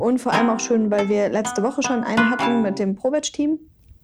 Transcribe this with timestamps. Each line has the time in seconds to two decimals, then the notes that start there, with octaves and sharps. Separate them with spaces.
0.32 G3 B3 C4 E4 A#4
0.98 A4
1.45 B3
1.84 B3
2.17 A3 A#3 F4 B4
2.39 C#3 G3 E4 A5